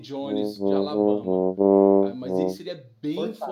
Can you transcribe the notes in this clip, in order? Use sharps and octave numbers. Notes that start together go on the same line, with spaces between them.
G#2
G2
G#2
F#2
G2
F#2